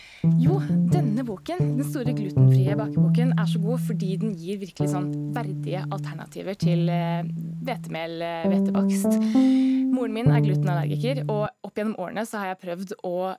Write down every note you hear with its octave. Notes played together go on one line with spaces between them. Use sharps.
E3
D3
F3
D3
D3
D3
C3
D3
E3
D3
E3
G3
G3
A3
C4
D3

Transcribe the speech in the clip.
Jo, denne boken, den store glutenfrie bakeboken, er så god fordi den gir virkelig sånn verdige alternativer til eh, hvetemel, eh, hvetebakst. Moren min er glutenallergiker, og opp gjennom årene så har jeg prøvd å